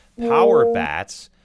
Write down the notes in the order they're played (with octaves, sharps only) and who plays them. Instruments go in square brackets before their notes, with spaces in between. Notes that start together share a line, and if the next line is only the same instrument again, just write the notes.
[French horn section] A#3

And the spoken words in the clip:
power bats,